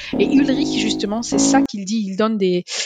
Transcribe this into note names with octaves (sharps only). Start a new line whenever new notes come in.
D1
G#1
A1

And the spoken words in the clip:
Et Ulrich justement c'est ça qu'il dit, il donne des